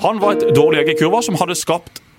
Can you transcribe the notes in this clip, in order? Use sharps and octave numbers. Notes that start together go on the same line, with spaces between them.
F3 A#3 D#4 A#4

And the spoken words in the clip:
Han var et dårlig egg i kurva som hadde skapt